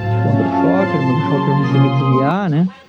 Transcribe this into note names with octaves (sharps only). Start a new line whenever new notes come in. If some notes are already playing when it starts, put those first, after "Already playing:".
Already playing: A2 F#3 C4 F5 A5
F#2 F3 A3 C#4
A2 F3 C4 A5 C6
C#3 F#3 A#3
C3 F3 A#3 C#4 C6 D#6
F3 A3 C#4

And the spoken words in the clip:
contra o Shocker, mas o Shocker não consegue desviar, né?